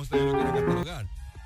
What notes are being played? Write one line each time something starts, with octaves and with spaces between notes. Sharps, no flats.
C#3 G#4
G4
E2
G#4
F3